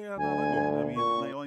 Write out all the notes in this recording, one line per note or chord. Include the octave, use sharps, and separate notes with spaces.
D2 G#5
A#2 C#6